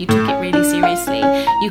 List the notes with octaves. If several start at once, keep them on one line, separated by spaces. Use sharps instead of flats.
A2
C#4
D4
F4
C#4
C#4
A#5